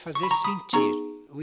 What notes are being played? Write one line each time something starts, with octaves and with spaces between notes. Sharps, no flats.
C#6
B5
A#5 C#6
B5 D#6
B3 D#4 G#4 A#5 C#6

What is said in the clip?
fazer sentir o